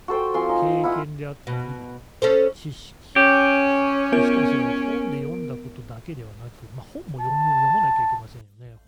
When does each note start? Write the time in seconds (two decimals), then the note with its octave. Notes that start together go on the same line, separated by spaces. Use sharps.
0.08 F#4 A4 C5 G5
0.34 F3 C4 G#5 C6
0.49 D#4 D#5 G#5
0.84 E4 F4 F#5 D#6
1.47 B2
2.22 C#4 A4 C5
3.16 C#4 G4
4.12 B3 A#4 D7
7.20 A5